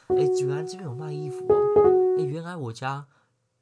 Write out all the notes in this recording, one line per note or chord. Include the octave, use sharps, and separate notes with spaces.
F#4
G#4
G#4
F#4